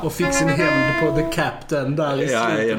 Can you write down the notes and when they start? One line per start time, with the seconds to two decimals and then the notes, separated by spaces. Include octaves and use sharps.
0.22 C#4 F4
0.34 F4
0.47 E4
0.58 D#4 F4
0.94 E4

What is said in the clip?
och fick sin hämnd på The Captain där i Ja, slutet.